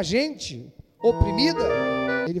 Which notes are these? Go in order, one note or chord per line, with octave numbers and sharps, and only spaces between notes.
E3 A#5
D2 G#4 A#4 A#5
C3 D5
B4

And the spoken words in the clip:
gente oprimida, ele